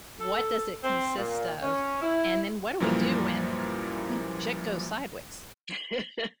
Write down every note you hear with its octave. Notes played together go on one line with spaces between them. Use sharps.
A4
C4
A#2
C#4
E4
F#2 A#2 E3 F3 G3 A#3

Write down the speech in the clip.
what does it consist of, and then what do we do when shit goes sideways?